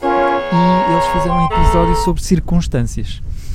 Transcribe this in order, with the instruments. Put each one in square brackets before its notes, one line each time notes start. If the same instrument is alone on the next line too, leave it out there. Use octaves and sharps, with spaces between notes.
[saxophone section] E2 C#5 [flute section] C#4 F4 A#4
[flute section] A#5
G5 C6
[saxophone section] E2 A3 A4 [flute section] A#5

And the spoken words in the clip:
e eles fizeram um episódio sobre circunstâncias,